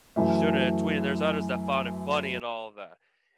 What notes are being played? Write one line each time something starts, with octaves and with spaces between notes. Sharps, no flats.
F#2 E3 A3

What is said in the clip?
shouldn't have tweeted. There's others that found it funny and all of that